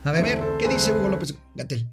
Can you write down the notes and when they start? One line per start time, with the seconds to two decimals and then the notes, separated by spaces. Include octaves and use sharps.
0.16 E2 D3 A3 C4 E4
0.41 A4 C5
0.64 E2 D3 A3 C4 G#4 B4